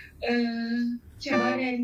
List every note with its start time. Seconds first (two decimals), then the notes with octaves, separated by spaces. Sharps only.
1.32 A#2 D5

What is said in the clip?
uh, cabaran